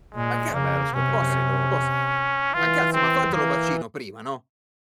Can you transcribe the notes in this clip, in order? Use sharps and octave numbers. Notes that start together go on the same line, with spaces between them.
A#2 G#3
C#3 A#3
C3 C#4
E3 F4
C4
E3 A#3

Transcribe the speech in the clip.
Ma, che, vabbè lo scopri posso- magari dopo posso- ma cazzo, ma Sì. fatelo il vaccino prima, no?